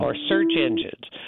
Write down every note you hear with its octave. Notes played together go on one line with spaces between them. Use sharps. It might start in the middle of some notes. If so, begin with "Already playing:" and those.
Already playing: D4
E4